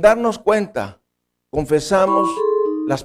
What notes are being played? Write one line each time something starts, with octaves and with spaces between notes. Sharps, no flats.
E4 B5 C#6
G#4 A4 C6
D#4